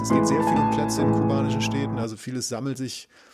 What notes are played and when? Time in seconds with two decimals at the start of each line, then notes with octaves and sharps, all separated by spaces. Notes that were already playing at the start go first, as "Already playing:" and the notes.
Already playing: A1 B5
0.10 A2 E3 G#3 C6
0.32 B5
0.40 A5
0.47 G#5
0.54 A1 A5
0.97 A2 E3 G#3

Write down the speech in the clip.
Es geht sehr viel um Plätze in kubanischen Städten. Also vieles sammelt sich